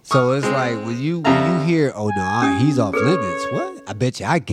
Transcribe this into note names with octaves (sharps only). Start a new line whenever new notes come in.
C#6 D#6 F6
G#3 C4
F2 G3 E5 F5 A#5 F6
G#5
C#4 G4 D#6
G#4 A4 B4 C#5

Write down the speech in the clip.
So it's like when you when you hear, "Oh no, he's off limits." What? I bet you I get.